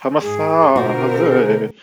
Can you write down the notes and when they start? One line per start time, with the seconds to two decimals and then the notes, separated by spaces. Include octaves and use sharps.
0.21 G#2 G#4
0.76 B2 D3 F4 F#4 A#4 C5
1.17 G#4